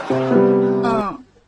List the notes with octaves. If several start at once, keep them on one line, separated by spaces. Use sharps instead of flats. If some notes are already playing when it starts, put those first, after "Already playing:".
C3
G3 B3